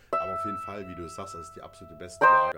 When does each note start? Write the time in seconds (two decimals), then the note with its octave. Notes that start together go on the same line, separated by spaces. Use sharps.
0.13 E5
2.21 C5 D#5 G5 A#5